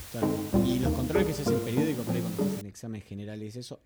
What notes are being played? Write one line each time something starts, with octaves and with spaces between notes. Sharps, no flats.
G2 D3 G#3 C4 D#4
C2 A#2 G3 C4 F4
D#2 D#3 A#3 D#4
C2 C3 G3 D4 G#4
G#2 G3 A#3 F4 A#4
D#3 A#3 D4
A#2 F3 C4
D3 G3 D4 G#4